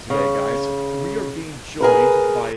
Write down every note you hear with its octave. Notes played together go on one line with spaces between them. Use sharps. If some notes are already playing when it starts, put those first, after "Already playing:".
C#3
G#4 A#4 B4